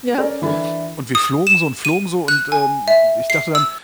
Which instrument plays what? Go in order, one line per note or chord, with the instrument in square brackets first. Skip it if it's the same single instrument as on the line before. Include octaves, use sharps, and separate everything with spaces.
[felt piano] C#4 A4 A#4 D5
E3 D4 E4 A4 A#4
[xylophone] D#6
E7
D#7
F#6
G#5
E5
C7
E6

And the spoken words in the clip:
Ja. Und wir flogen so und flogen so und ähm, ich dachte dann,